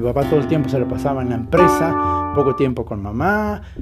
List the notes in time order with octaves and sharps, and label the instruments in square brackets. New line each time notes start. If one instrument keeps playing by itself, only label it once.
[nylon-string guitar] C3 F4
[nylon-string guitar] D4 F#4 A4 [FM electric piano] A5 D6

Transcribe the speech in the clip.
papá todo el tiempo se lo pasaba en la empresa, poco tiempo con mamá,